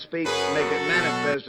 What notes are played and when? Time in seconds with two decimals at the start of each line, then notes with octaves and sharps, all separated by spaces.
0.25 F#2 C#3 F#3 G#4 B4
0.58 F#4 A4
0.91 B2 F#3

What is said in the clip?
speak, make it manifest